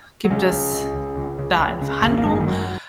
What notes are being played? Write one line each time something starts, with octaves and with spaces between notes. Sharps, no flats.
F#3
C#3 G#3
C#2
C#3
C#2
C#2
C#3
C#2
C#3
G#1 A#3
A#3
F#2 G#3
D#3
F#2 F#3